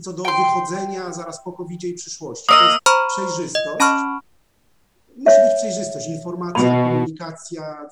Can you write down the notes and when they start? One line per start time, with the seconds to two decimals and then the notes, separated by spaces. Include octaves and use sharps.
0.25 G5 C6
2.49 A#3 D5 D#5 D#6 E6
2.86 C5 A#5 B5 C#6 F6
3.55 D#5
3.80 C#4 A5 B5 C#6 F6
5.26 C#5 E5
6.55 B2 B5